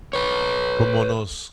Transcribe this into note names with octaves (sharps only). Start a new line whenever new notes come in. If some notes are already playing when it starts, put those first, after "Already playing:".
B4 C#5